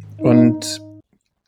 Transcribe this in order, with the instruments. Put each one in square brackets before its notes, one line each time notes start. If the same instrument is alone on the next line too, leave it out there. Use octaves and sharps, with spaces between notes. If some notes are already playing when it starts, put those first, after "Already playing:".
Already playing: [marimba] G#2 D#3
[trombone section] D#4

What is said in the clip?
Und